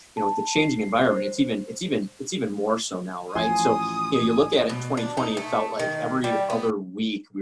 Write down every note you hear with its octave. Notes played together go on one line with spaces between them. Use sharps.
A5
C7
C5
A1 E3 F3 G#5 C6 D#6
B2
D4
D#4
A3
D#3
G3
B3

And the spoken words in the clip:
You know, with the changing environment, it's even it's even it's even more so now, right? So you know, you look at it in 2020, it felt like every other week we